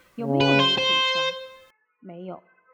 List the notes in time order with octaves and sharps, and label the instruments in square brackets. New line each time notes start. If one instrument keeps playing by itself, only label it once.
[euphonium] C#3
[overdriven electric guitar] B4
C5
C5